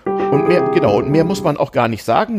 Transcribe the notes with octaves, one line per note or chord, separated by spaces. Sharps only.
G3 G4
G4
E3 G#4
G#4
C3 G4
D2
G3